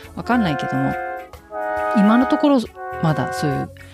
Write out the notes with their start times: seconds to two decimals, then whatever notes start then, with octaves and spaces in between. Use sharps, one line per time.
0.24 F4 C5 F#5
1.49 D#4 G#4 D#5 F#5
2.74 F#4 C5 F#5